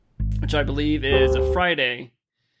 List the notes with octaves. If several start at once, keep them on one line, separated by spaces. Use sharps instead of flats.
G#1
D2 G4 C5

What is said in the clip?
which I believe is a Friday,